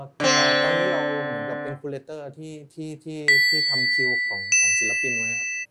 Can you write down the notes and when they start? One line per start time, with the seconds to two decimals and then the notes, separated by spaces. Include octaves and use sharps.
0.20 D3 C4
3.28 B6
4.52 E7